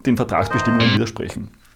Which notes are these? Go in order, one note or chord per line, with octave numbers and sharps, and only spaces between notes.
A#4 G#5
E2 D#3 C5 D#5
A#2 G#3 B3 C4